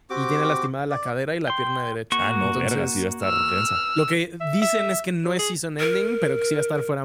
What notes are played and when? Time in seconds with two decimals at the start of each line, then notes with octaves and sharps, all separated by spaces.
0.10 C4 F#4 G4 D6
0.90 D5
1.47 G5 C6
2.12 A#3 F#4 C#6
3.24 E6 F6
4.41 E5
4.62 E5
5.24 F#3
5.39 G#4
5.80 A#4